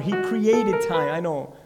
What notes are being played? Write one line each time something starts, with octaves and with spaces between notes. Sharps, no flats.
F#4
A4
A#4
B4